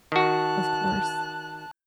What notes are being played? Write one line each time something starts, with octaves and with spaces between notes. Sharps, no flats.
D#3 F#4 A5 F#6